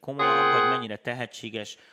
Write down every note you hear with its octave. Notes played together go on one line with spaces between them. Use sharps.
A#2 C4 G#4 F#5 G5 C6